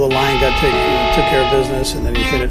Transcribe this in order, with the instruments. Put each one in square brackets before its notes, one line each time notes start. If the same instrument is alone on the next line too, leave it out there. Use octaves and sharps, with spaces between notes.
[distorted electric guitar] G#4 A4
[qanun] A3 F#4 D#5
D4
[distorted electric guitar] C4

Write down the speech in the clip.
the line got take, uh, took care of business, and then he hit it